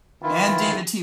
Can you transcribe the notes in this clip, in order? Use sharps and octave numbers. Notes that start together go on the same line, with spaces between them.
D#3 E3 E4 F4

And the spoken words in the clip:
and David T.